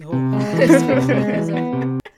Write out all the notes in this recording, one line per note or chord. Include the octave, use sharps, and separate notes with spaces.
C3
G#3
E3
B3
C3
G#3
E3
B3
C3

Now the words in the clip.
Oh. because of